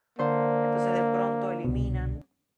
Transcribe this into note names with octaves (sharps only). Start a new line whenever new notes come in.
D3 A#3 C5
C2 B2